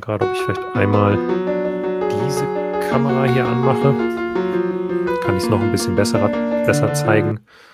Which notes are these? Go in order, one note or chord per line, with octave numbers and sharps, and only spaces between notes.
F#4
F#4
F#4
B3
B3
F3
F#3
D4
D4
F#3
G#4
F#3
G#4
D4
G#4
A#3
F#4
F#4
A#3
G#4
A#3
F4
F4
F#3
F3
F3
F3
B4
F4
A#3
F4
A#3
A#3
D4
A#3
D4
D3
D3
F3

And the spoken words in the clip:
gerade, ob ich vielleicht einmal diese Kamera hier anmache. Kann ich es noch ein bisschen besser, besser zeigen.